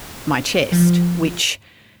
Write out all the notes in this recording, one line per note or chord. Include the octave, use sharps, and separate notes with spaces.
F3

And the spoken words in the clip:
my chest, which